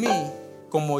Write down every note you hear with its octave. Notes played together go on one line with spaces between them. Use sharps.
C5 C#5 G5